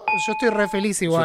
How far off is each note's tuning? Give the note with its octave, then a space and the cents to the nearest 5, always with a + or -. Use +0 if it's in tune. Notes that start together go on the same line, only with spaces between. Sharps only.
A5 -30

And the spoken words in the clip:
Yo estoy re feliz igual.